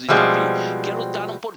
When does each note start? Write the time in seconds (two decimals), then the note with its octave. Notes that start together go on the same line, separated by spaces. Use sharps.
0.09 B2 F3 G3 G#3 C4